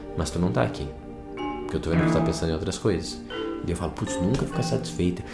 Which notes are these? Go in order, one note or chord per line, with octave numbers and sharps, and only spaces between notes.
D4 F#4 G#5
D#2 D3 E3 D#4 E4 E5
E4 A4 B4
C#4 C5
E3 A#4 G5